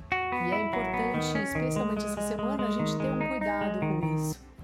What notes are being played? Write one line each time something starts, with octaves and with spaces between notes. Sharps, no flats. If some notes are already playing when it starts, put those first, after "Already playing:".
F#4
B3
E4
F#3
B3
D#3
C#4
D#3
G#3
G#3
G#3
G#3
G#3
D#3
G#3
D#4
D#4
G#3
D#3
D#3